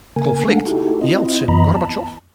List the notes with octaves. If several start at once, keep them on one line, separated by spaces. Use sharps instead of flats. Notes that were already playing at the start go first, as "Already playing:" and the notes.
C#3 A#3 A#4 G#5
G#3 A3 D4 A4 F5 F#5
D#4 E4 F#4 G4 A4
C4 E4 F4 D#5
F#2 E3 B3 D#5 A#5 B5
A5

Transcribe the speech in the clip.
conflict Yeltsin-Gorbachev,